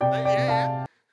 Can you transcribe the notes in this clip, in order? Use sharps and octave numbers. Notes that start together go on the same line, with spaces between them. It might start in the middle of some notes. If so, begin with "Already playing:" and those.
C3 D5 G5
D5 G5
C3
F5 A5